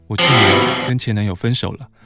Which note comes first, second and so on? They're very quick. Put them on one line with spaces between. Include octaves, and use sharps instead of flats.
F3 C4 G3 E4 B2